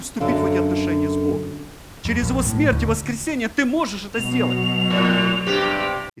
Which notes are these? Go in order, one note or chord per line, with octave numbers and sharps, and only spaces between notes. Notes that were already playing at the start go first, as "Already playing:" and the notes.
F#2 D3 A4 F5
F2
A#1
A2
D2
B2 F#3 F7
A2
G2 C3 G4